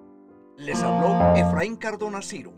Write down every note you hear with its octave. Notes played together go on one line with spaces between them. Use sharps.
F3 A#3
F2